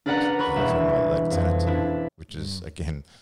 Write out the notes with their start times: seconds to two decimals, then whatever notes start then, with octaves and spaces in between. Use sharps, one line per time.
0.06 D4 A#4 B4 D5 F#5 A#5
0.39 B4 B5 C#6
0.56 E1 G3 E5
1.31 F2
1.67 D4 E4